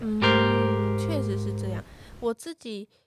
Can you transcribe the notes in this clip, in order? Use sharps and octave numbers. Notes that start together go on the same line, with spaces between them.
G#2 G4 A#4 C5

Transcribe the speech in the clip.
嗯，确实是这样。我自己。